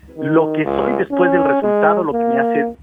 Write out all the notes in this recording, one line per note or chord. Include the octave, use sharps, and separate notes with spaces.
D#3
C#2
C#4
G#3
A#3